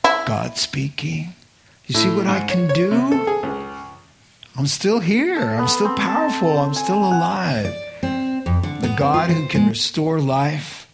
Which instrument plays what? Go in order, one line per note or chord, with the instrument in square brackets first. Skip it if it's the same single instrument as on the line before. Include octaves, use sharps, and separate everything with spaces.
[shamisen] E4
[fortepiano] A2
G#2
C#5
C#5
C3
A4
G#4
C#2
[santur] A4
B3
C4
A5
G#5
F#5
[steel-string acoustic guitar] D5
C4
F2
D3
B3
C4
F4
C5
G#3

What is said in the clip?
God speaking. You see what I can do? I'm still here. I'm still powerful. I'm still alive. The God who can restore life